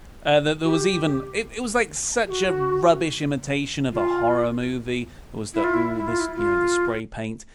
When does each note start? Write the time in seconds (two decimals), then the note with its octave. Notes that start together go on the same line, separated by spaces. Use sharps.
0.64 F#4
0.69 G4
2.27 G4
2.30 F#4
3.93 F4
5.54 E4
5.64 F4
5.74 E4
5.95 E4
6.07 F4
6.20 E4
6.36 F4